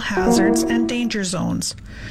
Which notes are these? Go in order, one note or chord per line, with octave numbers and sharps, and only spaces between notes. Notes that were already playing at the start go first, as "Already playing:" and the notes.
F#4
A#3
E4